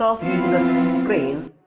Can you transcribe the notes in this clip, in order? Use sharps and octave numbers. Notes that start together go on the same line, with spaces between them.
E3 F3 B3 C4 E4 F4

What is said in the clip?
of using the screen